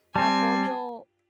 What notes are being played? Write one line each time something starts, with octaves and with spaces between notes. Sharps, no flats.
G3 C4 G#5 A5